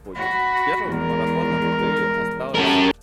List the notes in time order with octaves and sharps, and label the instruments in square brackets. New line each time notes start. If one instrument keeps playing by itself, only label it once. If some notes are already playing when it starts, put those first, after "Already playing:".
[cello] F#4 [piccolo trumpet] B5
[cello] E2 G#3 [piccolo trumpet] A#4
[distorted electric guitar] C#4 A#4 [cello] G4 A4